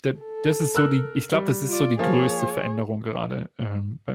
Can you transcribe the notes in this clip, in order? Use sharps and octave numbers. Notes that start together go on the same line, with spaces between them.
A4
A#4 E6 F#6
G3
F4 D5
F3 A#3 G#4 C#5